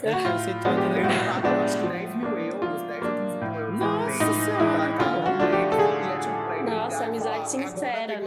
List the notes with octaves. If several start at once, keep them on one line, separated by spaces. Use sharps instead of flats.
F#4
A2 F4
F3 G#3 B3 D4
G4
A2 F#4
F3 G#3 B3 D4
F3
A#3 D4
F3 F4
A#3 D4
A2
E3 G#3
A2 D#4
E3 G#3 E4
D3 F4
F#4
F3 A3 D4
G4
A4
D3 G#4